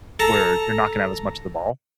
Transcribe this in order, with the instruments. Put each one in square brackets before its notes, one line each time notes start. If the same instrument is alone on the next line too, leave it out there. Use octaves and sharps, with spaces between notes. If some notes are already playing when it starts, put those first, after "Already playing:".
[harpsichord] A4 A5 A#5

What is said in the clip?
where you're not going to have as much of the ball.